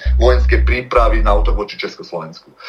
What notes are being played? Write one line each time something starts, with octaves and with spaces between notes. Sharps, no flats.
B1
F1